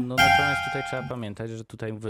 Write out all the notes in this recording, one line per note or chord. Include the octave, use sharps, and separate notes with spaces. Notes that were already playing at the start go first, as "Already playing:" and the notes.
F5 G5 G#5